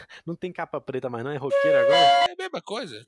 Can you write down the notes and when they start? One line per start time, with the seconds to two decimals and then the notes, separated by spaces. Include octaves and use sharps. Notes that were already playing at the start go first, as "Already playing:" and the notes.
1.51 C#5
1.90 F5 B5